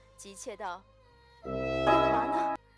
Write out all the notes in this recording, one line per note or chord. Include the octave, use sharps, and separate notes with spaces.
C2 E5
C#4 E4 D#5